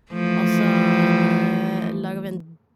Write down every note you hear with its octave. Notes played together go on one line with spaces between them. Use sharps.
E3 F3 A3